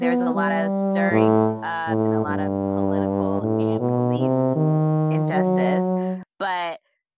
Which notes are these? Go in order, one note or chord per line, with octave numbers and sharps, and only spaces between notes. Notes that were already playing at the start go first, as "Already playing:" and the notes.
Already playing: B3
G3
A2
A2
G2
A2
B2
C3
D#3
F#3